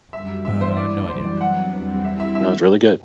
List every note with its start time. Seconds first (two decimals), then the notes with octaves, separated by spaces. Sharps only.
0.13 F#2 D3 G3 E5
0.45 A2 E3 B3 E5
0.61 C5
0.77 D3 A3 E4 D5
1.08 F#2 E3 G3 C5
1.24 D5
1.40 C3 F#3 B3 D4 F#5
1.72 E2 D3 G3 C4
2.04 D3 G3 C4 E4 E5
2.20 E5
2.35 E5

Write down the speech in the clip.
Uh, no idea. No, it's really good.